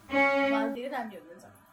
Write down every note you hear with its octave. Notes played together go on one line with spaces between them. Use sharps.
C#4